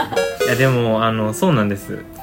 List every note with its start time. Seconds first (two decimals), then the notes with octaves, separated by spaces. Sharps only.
0.16 A#4 C#5
0.40 G#4 B4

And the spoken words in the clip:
いやでもあのそうなんです。